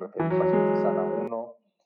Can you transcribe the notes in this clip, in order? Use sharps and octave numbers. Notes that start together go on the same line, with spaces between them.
E3
F#3
F#3
G#3